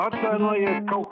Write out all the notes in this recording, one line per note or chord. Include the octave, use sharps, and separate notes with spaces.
A#3 C#4 E4 G4
G3
G#3 A3
C#4 F4 A4